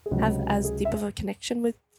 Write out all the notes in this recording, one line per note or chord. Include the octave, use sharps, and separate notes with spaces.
G#4
C#2 C3 F#3 F#4
G#4
E5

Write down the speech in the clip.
have as deep of a connection with